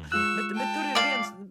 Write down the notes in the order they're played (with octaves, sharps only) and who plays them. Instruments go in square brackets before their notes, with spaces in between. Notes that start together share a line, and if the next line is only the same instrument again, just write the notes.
[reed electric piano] G#3 F4 F#6 [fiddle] C#6 E6
[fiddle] G5 A5
[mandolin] D5 F5